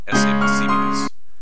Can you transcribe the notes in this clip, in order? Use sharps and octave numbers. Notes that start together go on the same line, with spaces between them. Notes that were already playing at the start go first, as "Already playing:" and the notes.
C#3 G#3 C#4 D#6 G6
C#6 F6
C6 D#6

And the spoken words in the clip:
esse passibilis